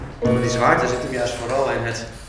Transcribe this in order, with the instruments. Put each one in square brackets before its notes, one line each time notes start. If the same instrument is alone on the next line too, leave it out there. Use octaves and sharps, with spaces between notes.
[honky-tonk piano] B2 A#3